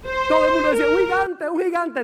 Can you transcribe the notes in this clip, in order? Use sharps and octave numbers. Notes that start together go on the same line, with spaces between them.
C5
A#4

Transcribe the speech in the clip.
Todo el mundo decía, un gigante, un gigante.